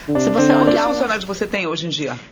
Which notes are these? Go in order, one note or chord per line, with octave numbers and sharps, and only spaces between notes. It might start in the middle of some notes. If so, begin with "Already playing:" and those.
D3
C3 D4
D3 C4
D4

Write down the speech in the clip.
Se você Quantos olhar. Quantos funcionários um... você tem hoje em dia?